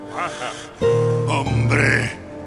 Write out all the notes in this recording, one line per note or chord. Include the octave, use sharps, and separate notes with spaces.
A#2 D#3 A#4 C5
D2 A#2 G5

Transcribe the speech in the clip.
¿Hombre